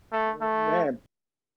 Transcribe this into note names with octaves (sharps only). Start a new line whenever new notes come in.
A3
A3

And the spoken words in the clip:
é, né?